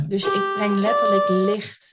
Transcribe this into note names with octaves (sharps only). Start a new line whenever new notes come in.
G4
D5